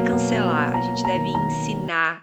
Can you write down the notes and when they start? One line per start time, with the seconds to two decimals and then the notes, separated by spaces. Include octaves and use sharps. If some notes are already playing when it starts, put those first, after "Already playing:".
Already playing: B2 F#3 A#3
0.12 B2
0.33 B2
0.53 F#3
0.74 A#3 A#5
0.94 A#3
1.05 A#5
1.15 D#3
1.35 D#3 A#5
1.55 A#3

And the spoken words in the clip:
cancelar, a gente deve ensinar,